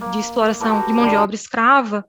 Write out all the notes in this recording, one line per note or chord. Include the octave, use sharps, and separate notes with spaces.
A#3
F#4 G4 A4 B4
D3 D#3 G3